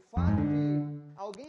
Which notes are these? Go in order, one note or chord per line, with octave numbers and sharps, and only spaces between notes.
F2
G#2
D3